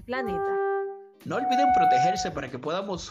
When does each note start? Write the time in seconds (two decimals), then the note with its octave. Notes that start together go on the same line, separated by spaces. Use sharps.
0.16 G4
1.35 F#5